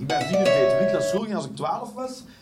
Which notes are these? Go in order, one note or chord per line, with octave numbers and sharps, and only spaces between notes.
F#5
E5
D5
C#5 E5